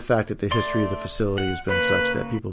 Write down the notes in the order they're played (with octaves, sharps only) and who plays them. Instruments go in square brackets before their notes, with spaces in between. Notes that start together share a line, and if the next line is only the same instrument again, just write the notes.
[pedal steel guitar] A3 D5 C6
F#5
[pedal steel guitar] C#3 A#3 [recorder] B4